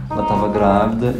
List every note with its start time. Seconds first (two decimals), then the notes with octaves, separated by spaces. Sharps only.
0.10 D#4
0.32 F4
0.54 G#4
0.69 G#4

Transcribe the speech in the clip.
ela tava grávida.